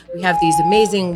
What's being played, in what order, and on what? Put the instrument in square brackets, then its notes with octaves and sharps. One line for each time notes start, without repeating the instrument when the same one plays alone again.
[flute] C5
A4
G#5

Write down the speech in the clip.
we have these amazing